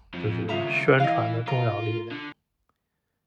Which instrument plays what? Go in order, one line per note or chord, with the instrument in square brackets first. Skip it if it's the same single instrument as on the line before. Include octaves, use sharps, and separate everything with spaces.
[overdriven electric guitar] F2 F3
[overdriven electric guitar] D#2 C#3 [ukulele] F4 E5 A#5
[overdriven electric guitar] E3 [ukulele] D#5 F5
[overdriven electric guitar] F4 [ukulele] A#4
[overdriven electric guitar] D3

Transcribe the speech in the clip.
就是宣传的重要力量，